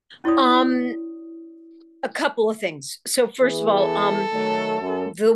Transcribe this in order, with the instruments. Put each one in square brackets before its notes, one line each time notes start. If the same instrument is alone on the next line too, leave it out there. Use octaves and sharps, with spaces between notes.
[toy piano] C#4 E4 F#4 C#5 D5 D#6
[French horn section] E3 B3 G#4
[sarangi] A4
[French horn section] D#3 F#3 A3
F#2